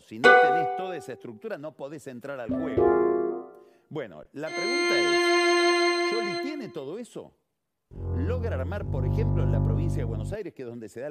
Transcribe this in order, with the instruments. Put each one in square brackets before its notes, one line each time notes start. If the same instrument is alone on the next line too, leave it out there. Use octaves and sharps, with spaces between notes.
[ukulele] G4 B4 F#5
[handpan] C4 D5 E5
F4 F#4 G#4 A#4 D5
[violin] F4 C7
[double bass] F1
G1